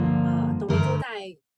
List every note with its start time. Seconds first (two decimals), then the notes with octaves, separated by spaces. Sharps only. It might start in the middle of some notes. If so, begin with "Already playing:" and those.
Already playing: G2 D3 F3 A#3
0.68 G2 D3 A3 A#4